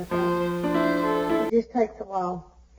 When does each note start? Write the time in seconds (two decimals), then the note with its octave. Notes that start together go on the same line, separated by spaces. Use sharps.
0.11 F3 C5
0.63 D4
0.74 E4 C5
1.06 A4
1.29 E4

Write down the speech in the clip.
of things. It just takes a while.